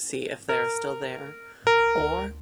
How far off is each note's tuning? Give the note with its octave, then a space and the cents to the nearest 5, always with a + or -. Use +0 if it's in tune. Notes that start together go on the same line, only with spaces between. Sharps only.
A#4 -20
A#4 -15